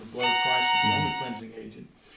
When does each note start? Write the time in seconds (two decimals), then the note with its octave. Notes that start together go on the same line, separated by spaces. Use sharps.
0.19 F#5 A#5